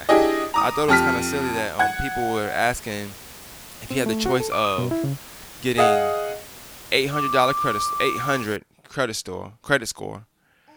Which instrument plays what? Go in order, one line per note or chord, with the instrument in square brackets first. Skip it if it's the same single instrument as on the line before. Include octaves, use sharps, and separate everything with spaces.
[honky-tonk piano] D4 E4 G4 G#4 D#5
A#5 D6 D#6
F2 G4 F6 B6
F#5 G#6
[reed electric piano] C4
A3
F#4
A4
D6
D#6
B2
E4
C#3
[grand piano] G#4 D#5 F5 F#5
[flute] D6